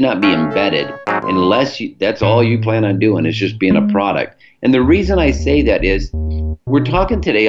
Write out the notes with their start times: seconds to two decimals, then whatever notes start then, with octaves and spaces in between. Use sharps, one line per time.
0.22 A3 C#4 F5
0.50 A4
0.76 C#5
1.07 G#2 F#3 C4 F#5
1.22 G#1 C6
2.22 A2
3.71 G#3
4.83 E2
5.03 C#2
5.39 D#2
5.57 C2
5.79 E1
6.13 D#2
6.67 B2
6.95 E1
7.11 D2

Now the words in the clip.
not be embedded unless you, that's all you plan on doing is just being a product. And the reason I say that is we're talking today